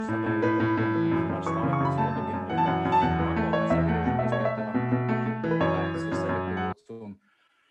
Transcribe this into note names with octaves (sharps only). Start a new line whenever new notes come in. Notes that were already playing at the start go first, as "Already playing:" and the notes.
Already playing: A3
A2
A2
A2 B4
A2
A2
E3
F#2
F#2
E3 C#6
C#3 B5
C#6
F#2 B5
A3 A5
F#2
F#2
E3 F#5
A5
F#2 F#5
F#2
A5
E2 F#5
E3
A3
E3 C#5
E2 E5
A3 F#5
B2 F#5
A3 E5
C#5
A3
E5
A3
B2
B2
A3
A3
E3
B4
F#2 C#5
E3
E3
F#2
F#2
F#3
F#5